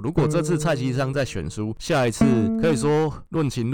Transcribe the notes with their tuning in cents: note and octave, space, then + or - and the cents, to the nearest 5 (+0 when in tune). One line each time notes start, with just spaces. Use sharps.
D#3 -45
A3 +30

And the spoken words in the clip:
如果这次蔡其昌再选输，下一次可以说论情。